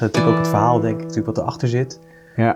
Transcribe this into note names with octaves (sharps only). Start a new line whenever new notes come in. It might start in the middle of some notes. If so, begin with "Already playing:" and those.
E3 D5